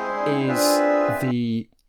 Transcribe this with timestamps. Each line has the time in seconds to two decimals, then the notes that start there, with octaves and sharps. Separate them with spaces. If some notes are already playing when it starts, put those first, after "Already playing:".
Already playing: G#3 C4 E4 G#4 C5
0.10 D4
0.29 D#4
0.47 C4 D4 F4 G#4 B4 E5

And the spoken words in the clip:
is the